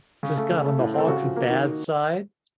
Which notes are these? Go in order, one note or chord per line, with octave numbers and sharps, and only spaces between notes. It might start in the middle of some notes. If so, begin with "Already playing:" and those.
C#3
A3
C#3
A3
A2
C4 A4
C#3 F#4
F3
A#3
D#3
D#3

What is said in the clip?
just got on the Hawks' bad side